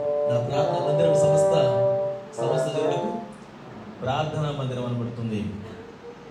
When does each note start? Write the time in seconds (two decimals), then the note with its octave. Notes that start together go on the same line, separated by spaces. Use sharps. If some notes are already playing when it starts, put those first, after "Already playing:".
Already playing: D3
0.53 G3
0.66 F3
0.81 G3
2.37 A#2
2.49 C3
2.74 D#3
2.86 F3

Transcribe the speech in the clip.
నా ప్రార్థన మందిరం సమస్త సమస్త జనులకు ప్రార్థనా మందిరం అనబడుతుంది